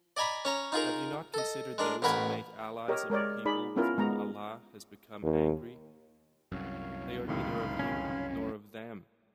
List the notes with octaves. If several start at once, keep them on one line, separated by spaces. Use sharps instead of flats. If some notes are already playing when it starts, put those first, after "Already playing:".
D5 D#5 G#5 A#5 B5
C#4 C#5 A#5
D#4 F4 G#4 A#4
A4 D#5
G#3 D4 A#4
A1 B2 A#4 B4 G#5
G4 A#4 C#5 D#5
G#3 A#4 C#5 D5
D#4 G#4 D5 B5
B3 C#4 E4 F4 A#4
G#3 B3 A#5
D#2
C2 F#2 C#5 F5
C#2 A2 D#3 F5 B5 C6
C#4